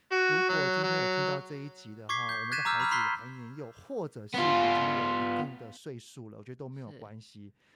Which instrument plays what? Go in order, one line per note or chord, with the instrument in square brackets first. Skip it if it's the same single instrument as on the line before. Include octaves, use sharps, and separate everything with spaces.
[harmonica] F#4
F#3
F#3
[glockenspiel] C#6 D6 G#6 B6 C7
G6 C7
F#6 G#6 A6 B6 D#7 E7
A#5 D6 E6 F6 G6
B5 D6 E6 F6 G6
B5 C6 F#6 B6 C7 G7
[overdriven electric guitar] B3 F4